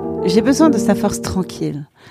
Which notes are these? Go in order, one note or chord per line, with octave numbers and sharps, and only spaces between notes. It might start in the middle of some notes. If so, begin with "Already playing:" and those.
Already playing: E2 E3 A#3 G4
A4
A#2 G3 A#3